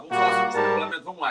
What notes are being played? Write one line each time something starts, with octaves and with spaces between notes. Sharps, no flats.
A#2 G3 A#3 F#4
G#2 G3 A#4 A5